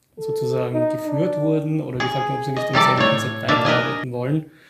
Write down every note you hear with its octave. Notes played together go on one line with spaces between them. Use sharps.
A4
D#4
D4
G#4
D#5
C3 G3 A4 D5
A2 C#5
B2 A#3 D4 E5
A#4 B4 D#5 G#5